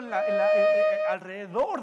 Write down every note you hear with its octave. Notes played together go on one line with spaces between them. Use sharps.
D#5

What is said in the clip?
eh, eh, eh, alrededor